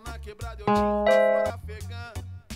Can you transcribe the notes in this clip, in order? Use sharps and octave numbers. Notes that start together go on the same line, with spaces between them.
G#3
C5 E5